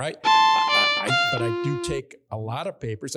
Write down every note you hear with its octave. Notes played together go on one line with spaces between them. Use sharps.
A5 C6
D5
F5
F4